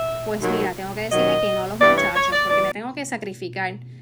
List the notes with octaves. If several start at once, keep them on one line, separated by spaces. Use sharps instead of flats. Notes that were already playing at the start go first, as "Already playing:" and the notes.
Already playing: E5
D#2 D#3 F#3
D#2 D#3 F#3 D#5
G2 E3 D5
C#5
C#5
D5
E3 D5